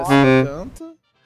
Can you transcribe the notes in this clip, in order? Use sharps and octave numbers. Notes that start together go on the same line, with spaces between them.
C#3
C3